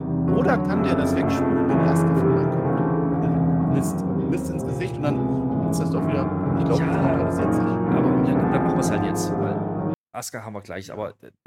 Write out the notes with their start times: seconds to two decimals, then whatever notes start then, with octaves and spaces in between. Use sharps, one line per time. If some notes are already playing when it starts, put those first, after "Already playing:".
Already playing: E2 C3 D#3 G3
0.26 D2 D3 F#3
0.73 F#1 F2 C#3
1.21 F1 F2 C#3 F3 A3
1.68 F#2 C#3 E3 A3
2.16 F2 C3 D#3 G3 C4
2.63 D2 C#3 E3 A3
3.11 E1 E2 C3
3.59 F#2 D#3 F#3 A#3
4.06 D#2 D#3 G3 C4
4.54 C2 A#2 G3
5.01 C#2 C3 F3 G#3 B3
5.49 G#1 F#2 C#3 E3 G#3
5.96 G1 F#2 D#3 F#3 A#3
6.43 C#2 C#3 E3
6.92 F#1 F#2 C#3 F3 A#3
7.39 A#2 F#3 A#3 D#4
7.86 D2 C3 D#3 F#3 B3
8.35 A1 A2 F3 G#3 C4
8.82 G#1 G#2 F3
9.29 A#1 G#2 D#3 G3
9.77 D#3 F#3